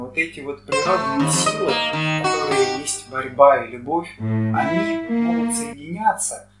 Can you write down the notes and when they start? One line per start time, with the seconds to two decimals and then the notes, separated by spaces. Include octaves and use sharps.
0.72 C5
0.85 A3
1.20 D#2
1.33 F2
1.46 D#5
1.68 A#3
1.93 D#3
2.24 F#4
2.51 G4
4.20 A2
4.57 E4
5.08 A#3